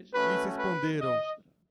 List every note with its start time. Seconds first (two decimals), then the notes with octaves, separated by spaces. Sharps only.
0.13 A3 C#4 F#4 B4
0.57 B4
1.01 D#5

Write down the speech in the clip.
lhes responderam,